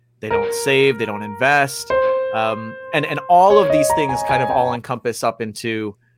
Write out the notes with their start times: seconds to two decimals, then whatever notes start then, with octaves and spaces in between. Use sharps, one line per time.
0.30 A#4
1.90 C5
3.50 C#5
3.70 D#5
3.90 A#5
4.09 G#5
4.29 G#5
4.50 G5